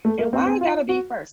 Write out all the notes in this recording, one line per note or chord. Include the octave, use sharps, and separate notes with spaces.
A3
A#3
C4
C4
F4
F#4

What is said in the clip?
And why I gotta be first?